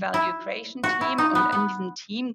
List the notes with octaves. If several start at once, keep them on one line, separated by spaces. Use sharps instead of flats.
E4
F#4
E4
D#4
B3
B3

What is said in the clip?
Value Creation Team und in diesem Team